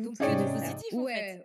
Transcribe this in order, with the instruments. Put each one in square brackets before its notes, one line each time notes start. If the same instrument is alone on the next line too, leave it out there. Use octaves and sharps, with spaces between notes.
[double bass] G#2 C3 [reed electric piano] C#4 [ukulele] D#4 C#5 [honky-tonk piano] G#4 D5 G5